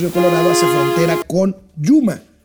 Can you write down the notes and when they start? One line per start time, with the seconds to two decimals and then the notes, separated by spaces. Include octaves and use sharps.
0.15 F4 G#4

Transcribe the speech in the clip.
Río Colorado, hace frontera con Yuma.